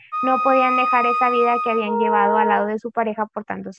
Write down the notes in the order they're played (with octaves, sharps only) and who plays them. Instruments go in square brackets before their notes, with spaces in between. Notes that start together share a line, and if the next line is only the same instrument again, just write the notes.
[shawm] D#6
[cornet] A#4